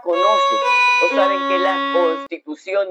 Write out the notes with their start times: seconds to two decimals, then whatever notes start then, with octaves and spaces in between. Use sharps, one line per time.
0.13 C#5
0.63 B4
1.12 C#4